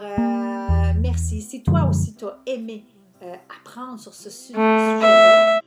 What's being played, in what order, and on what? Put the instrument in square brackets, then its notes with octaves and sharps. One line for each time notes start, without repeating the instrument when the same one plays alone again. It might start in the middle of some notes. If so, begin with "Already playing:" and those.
[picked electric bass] A#3
E2
F#2 D3 F3 G#3
[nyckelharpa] A3
E5